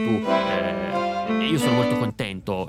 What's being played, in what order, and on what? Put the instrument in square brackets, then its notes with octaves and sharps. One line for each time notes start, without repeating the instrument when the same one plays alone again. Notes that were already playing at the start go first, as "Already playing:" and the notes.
Already playing: [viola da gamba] A3
[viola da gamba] G3 [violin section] C4 E4 B4
[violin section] F4 C5 F5
[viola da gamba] A3
[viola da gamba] B3 [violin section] D4 A4 D5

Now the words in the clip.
tu. Eh, e io sono molto contento,